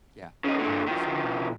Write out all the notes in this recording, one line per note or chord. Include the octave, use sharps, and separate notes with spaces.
C#3 D#4
A#2 D3
D#3 F3